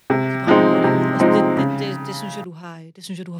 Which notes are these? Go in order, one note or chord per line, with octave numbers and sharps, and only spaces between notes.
C3
F3 G#3 C4 D#4
C3
F3 G#3 C4 D#4
C#3